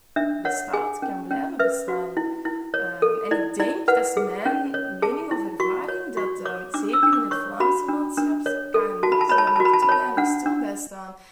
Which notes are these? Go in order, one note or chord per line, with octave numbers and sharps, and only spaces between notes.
D4 E5
C#5 F#5
G#4 G#5
C#4
C#4
B4 E5
F#4
E4
E4
C#5
A4
E4 D5
E4 D5
B4 F#5
G#4
C#4
C#5
G#4 A5
E4
F#4 C#6
C#5
F#4 C#6
C#5 D6
D4 D6
E6
D4
D6
C#5 C#6
F#4 B5
D4
D4
C#5
A4
F#4 A5
B5
A5
C#5 B5
A5
B5
A5
F#4
B5
A5
B5
C#5 A5
D4 F#5
D4